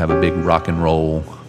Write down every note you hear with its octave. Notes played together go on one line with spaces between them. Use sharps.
C#4 G4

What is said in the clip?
have a big rock and roll